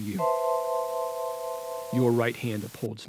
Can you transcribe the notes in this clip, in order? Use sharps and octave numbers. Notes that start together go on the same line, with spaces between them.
B4 C5 E5 A5 C6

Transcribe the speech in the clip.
you. Your right hand upholds